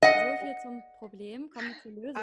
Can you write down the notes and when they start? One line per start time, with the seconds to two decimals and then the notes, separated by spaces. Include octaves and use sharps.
0.03 D#5 F#5